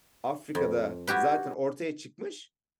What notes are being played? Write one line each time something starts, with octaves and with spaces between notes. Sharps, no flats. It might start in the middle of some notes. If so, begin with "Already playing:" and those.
F2
E4 F#4 G4 B4